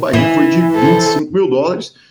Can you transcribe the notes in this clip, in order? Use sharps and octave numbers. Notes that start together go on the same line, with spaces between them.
E3
A4 C5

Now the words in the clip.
buy-in foi de 25 mil dólares